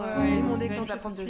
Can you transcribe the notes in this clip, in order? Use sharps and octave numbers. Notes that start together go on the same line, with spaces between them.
D#2 G3 C4 C#4
G1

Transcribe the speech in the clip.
euh, ouais, ils ont m'ont déclenché tout de de suite.